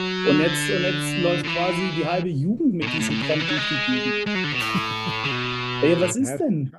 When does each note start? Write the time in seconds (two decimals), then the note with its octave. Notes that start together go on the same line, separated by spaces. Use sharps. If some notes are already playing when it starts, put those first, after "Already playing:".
Already playing: F#3
0.42 D3
1.44 D3
1.47 E3
2.82 A2
2.87 B2
2.99 A2
3.10 A2
3.22 C#3
3.31 D3
3.40 E3
3.48 F#3
3.57 G#3
4.26 G#3
4.35 F#3
4.44 D3
4.53 B2
4.61 A2
5.24 C#3
5.31 B2
6.01 A2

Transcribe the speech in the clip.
Und jetzt, und jetzt läuft quasi die halbe Jugend mit diesem Trend durch die Gegend. Ja, was ist denn?